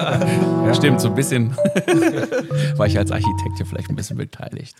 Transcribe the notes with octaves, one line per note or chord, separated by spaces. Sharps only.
A#2 E3 F#3
D5
E4
D3
F#2
A#5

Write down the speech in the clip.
ja? Stimmt, so ein bisschen war ich als Architekt hier vielleicht ein bisschen beteiligt.